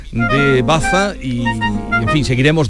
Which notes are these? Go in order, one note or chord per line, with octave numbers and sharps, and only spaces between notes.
C4 F5
G#3 D#5
A#3 F5
C4
G5
C4
A#3 A#5
G#3 A#5
A#3
G#3 F5
D#3
F3 D#5
C3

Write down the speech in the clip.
de Baza y, en fin, seguiremos